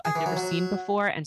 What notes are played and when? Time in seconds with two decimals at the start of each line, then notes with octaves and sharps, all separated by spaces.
0.05 G#4
0.15 E3
0.26 F#3
0.37 F#3